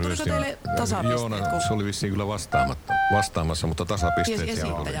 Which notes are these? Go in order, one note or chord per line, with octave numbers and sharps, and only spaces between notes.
D#5
F5
D#5
F5
F5
G5
F5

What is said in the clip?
ryöstin- teille tasapisteet, Joona, kun- se oli vissiin kyllä vastaamatta, vastaamassa, mutta tasapisteet Tiesi siellä esittäjä,